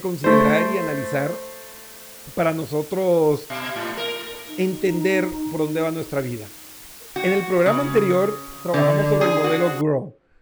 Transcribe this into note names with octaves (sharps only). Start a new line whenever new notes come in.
A3 C5
B2
A2
A#4
D#4
F#4
C#3
D3
G#4
F#4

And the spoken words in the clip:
considerar y analizar para nosotros entender por dónde va nuestra vida. En el programa anterior trabajamos sobre el modelo Grow,